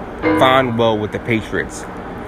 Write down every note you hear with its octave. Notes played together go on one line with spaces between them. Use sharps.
G#1 D#3 B4 C7